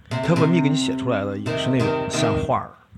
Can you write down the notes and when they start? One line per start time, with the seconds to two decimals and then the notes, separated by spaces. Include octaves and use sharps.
0.11 C3
0.23 D3
0.36 C3
1.46 C3 D#3
1.80 C3 D#3
2.13 C3 D#3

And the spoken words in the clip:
他文笔给你写出来的也是那种像画儿、